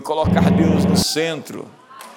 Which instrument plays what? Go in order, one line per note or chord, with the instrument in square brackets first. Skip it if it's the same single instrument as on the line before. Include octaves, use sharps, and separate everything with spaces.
[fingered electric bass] F#2 A#2 F3 G3